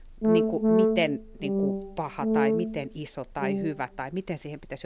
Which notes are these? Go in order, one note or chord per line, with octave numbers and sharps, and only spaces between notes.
A3
A3
G3
A3
G3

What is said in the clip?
niin kuin, miten niin kuin paha tai miten iso tai hyvä tai miten siihen pitäisi